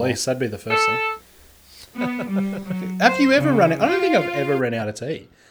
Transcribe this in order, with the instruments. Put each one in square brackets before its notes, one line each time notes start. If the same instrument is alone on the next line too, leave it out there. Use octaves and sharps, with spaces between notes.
[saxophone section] A4
[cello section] B3
G3
F#3
C5
C#3
F4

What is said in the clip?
police. That'd be the first thing. Have you ever run? I don't think I've ever run out of tea.